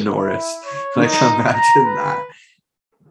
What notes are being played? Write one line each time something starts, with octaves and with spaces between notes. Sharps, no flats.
E4
C#5
D#4
A#5
B4